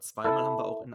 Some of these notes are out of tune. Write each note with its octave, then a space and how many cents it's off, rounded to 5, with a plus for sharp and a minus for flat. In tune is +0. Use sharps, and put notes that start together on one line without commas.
E4 +0 A4 +0